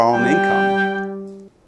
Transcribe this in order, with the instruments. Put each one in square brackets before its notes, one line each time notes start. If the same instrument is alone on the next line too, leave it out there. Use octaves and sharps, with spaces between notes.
[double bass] G3 [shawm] G5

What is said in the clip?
own income?